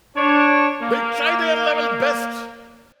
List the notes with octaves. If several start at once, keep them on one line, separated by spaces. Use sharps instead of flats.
D4 C#5
A#3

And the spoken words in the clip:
They try their level best,